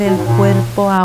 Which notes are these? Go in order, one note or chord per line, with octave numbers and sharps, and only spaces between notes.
B2
G#2
A#2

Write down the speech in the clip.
el cuerpo a,